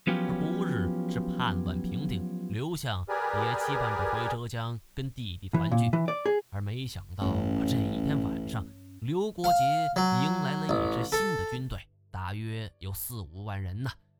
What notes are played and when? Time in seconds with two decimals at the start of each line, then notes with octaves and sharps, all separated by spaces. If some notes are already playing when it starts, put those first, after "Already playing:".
0.07 F3 F#3 B3 C#4 F4 G4
3.09 G4 G#4 A#4 B4 D5 G#5
5.54 E3
5.71 A#2
5.93 E3
6.08 D5
6.26 G#4
7.22 A1 G2 C#4
9.44 F5
9.96 F#3
10.69 A1
11.12 A4